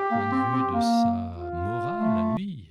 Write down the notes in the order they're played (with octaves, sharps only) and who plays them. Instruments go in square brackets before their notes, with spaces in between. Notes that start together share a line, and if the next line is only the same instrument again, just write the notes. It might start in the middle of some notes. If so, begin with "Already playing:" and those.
Already playing: [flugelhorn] G4
[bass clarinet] A#3
C4
C4
A#3
[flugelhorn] F4
[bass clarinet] A3